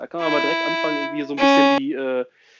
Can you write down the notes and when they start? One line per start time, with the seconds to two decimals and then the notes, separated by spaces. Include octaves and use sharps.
0.21 E4
1.38 C#4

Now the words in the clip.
Da kann man mal direkt anfangen, irgendwie so ein bisschen die äh,